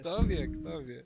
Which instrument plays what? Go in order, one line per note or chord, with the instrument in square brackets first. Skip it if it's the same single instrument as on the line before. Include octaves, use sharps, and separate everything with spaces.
[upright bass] F3 D#4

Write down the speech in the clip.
Kto wie, kto wie.